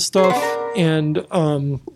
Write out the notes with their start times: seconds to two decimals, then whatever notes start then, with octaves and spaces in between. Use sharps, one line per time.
0.18 G#4
0.24 C5
0.30 B3
0.36 D4
0.42 A#4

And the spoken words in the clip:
stuff, and um,